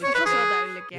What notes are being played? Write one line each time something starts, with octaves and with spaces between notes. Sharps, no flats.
C#5
B4
G#4